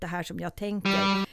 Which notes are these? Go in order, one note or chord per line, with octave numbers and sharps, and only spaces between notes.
G3